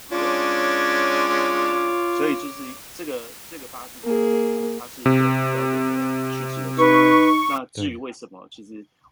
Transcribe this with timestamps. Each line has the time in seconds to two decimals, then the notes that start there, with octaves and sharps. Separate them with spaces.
0.12 G#3 C#4 D4 F4 C#5 D6
4.04 A#3 G#4
5.06 C3
6.78 D#4 B4 C#6